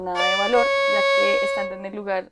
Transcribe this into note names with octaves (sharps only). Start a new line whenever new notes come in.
D5
C#5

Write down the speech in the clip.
nada de valor, ya que estando en el lugar